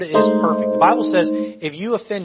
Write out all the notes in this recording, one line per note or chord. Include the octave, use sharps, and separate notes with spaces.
G#3 A3 D#4 C5